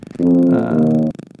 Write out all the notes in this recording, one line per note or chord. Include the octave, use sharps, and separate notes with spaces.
F2
D#2